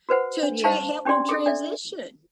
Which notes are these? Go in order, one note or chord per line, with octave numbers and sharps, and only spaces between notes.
F#4 B4 C5 F#5
D4
C5 F5 A5 C#6
C#4 D4 G4 G#4 D5 C6
G#4 A4
D4 D5 E5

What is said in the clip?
to tra- Yeah. help him transition.